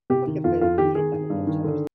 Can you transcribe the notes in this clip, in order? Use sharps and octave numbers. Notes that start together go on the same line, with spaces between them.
C3 G4
D#3
F2 F4
F2 F4
D#3 G4
D#3 G#4
D#3
G2
D#3
D3